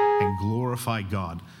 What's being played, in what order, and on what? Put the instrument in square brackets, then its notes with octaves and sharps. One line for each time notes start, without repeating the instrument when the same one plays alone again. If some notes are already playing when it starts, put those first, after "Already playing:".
Already playing: [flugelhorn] G#4 [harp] G#5 A#5